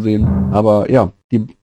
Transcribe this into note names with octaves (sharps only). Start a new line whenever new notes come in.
E2 C3 G3